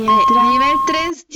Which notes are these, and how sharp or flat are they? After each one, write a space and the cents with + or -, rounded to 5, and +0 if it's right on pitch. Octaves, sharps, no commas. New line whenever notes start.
C6 +45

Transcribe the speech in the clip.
entra. nivel 3